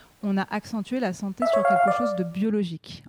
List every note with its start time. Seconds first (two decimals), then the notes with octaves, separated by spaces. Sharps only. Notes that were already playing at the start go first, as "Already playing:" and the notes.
1.42 E5
1.53 C#5
1.65 F5
1.76 F5
1.88 D5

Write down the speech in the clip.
on a accentué la santé sur quelque chose de biologique.